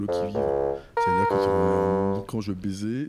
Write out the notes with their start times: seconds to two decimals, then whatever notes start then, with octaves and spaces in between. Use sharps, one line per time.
0.08 F2
0.34 C#2
0.97 A#4
1.30 G2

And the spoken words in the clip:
l'eau qui vive. C'est-à-dire que quand je baisais,